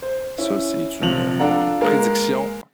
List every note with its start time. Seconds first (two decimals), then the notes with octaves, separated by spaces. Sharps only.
0.02 C5
0.38 C#4 E4
1.02 A#1 C3 F3 F7 F#7
1.39 D4 F4 A4 D5 F#5 A#5
1.81 G#3 A#3 A#4